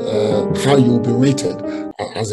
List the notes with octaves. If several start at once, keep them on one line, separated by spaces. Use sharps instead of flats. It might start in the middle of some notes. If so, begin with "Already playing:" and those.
Already playing: A#3 C4
G#3
G3
G3
G#3
D4
G4
D4
D4
D#4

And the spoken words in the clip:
uh, how you'll be rated as